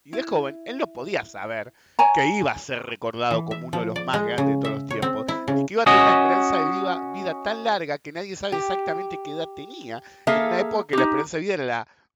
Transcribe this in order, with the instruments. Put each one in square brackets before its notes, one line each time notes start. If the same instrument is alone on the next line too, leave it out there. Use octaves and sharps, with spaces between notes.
[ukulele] E4
C#5 G#5 A#5
[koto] E3
E5
F3
D5
G#3
C#3
E5
C#5
C4
E4
C#3
[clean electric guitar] C#4 F#4 D#5
[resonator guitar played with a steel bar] G4
A#3 G#4 A4 E5 F5
D#4 G4